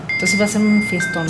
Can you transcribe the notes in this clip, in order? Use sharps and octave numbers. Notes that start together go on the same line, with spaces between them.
C7
C7
G6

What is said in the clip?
Entonces sí va a ser un fiestón. ¿no?